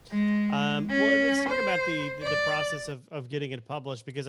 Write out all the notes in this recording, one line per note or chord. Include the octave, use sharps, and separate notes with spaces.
G#3
C#4
C5
D5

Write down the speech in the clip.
Um, well, let's talk about the, the, the process of of getting it published because